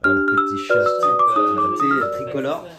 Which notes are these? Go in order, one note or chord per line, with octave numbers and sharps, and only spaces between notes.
D4 G4 C5 F6
F6
E6
F#4 B4 D5 F6
E6
D#6
D6
D#4 G#4 C5 D#6
D6
D#6
F6
F#4 A#4 D5 E6